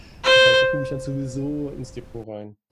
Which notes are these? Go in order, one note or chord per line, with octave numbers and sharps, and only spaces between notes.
C5